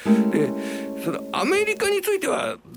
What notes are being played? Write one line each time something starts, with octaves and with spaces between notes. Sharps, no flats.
G#3 A3 C#4 E4 G4 A#4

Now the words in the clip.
で、そのアメリカについては、